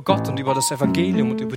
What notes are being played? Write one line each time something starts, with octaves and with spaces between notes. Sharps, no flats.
A1
A#5
F#2
A3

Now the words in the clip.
Gott und über das Evangelium und über